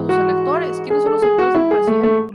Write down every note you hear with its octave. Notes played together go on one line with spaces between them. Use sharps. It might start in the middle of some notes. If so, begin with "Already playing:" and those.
Already playing: G#2 E3
F#4
G#4
A4
G#4
F#4
E4
G#4
A3
A3